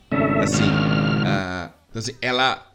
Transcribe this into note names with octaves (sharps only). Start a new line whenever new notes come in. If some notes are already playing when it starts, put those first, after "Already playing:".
G#1 C#3 A3 C#4 D4 E5
C#2 D#3 F6